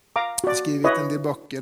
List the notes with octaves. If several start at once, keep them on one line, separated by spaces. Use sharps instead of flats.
F5 A#5 D6
F#4 D5
E4 B4 C#5 D#5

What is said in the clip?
har skrivit en del böcker.